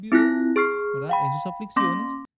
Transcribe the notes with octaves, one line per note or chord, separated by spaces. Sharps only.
C4 E4 F4 F#6 A#6
G#4 C#6 F6 C7
F5 G5 B5
A#3 C#4 C6 D6 A#6